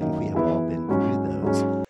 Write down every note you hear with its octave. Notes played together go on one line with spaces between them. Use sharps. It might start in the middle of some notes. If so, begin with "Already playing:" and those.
Already playing: F#2 D#3 A#3 D#4
E3 B3 E4 G#4
G#2 F#3 C#4 G#4
G#2 F#3 C#4